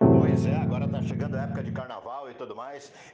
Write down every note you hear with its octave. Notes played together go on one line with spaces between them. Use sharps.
F#2 A2 C3 E3 F#3 A3